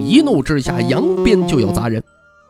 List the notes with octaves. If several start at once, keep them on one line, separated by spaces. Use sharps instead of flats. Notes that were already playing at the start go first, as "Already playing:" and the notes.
Already playing: C#3
F3
F#3
F#3
F3
F#3
F3